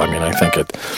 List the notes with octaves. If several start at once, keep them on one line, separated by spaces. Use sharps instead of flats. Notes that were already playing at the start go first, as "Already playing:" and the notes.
A#4 D5
F#5
D5 F5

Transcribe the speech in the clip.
I mean, I think it,